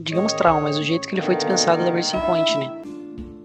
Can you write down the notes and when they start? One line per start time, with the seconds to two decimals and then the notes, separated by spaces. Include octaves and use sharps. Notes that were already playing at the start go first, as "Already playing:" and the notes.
0.12 D#3 G#4 C#5 D#5
1.18 B2 D3 D#3 A#3
2.14 E4 E5